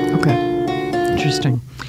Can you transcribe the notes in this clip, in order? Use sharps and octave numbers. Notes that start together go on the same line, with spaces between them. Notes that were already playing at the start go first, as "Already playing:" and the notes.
Already playing: D2 D3 F3 A#3 F#4
F4
F#4
F4
F#4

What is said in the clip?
Okay, interesting.